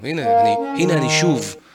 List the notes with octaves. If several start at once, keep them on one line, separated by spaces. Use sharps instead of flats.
A#3
C#4
D#3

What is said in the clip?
הנה, אני, הנה אני שוב.